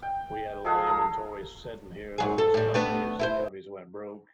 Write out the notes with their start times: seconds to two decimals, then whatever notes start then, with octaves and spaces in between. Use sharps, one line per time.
0.02 G5
0.65 F3 G#4 A4 F#5
0.87 A4 A#5
2.18 G#2 F#3 G#4
2.38 A4
2.54 A2 G3
2.74 A3 B3 D4
3.19 E4 A4 C5